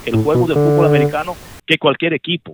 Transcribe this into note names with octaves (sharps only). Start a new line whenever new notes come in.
A2
B2
D3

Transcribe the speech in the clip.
el juego de fútbol americano que cualquier equipo.